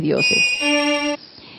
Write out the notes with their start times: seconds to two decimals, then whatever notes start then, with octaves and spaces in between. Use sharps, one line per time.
0.19 D#7 F7
0.57 D4 F7